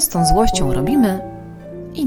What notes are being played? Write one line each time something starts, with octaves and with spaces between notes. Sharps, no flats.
F#5
F#3
G5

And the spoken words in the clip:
z tą złością robimy i